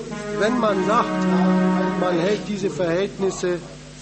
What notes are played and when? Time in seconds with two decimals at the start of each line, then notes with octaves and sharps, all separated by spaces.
0.11 G#3
0.68 F#3 D#4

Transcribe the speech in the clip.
wenn man sagt, man hält diese Verhältnisse